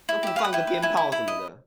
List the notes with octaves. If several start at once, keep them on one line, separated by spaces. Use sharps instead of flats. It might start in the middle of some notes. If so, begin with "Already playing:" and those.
E4
G4 E5
B4 F5
F#5
E4 G5
B4
E4 G#5
E4
E4 B5
D#5